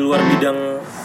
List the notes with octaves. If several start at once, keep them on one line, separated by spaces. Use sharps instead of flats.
E3 F#3 A3 C4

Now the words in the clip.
luar bidang